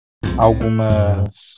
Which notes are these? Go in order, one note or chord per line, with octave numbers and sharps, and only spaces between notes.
B1 F2 G#2
C2 A2
A3
F#2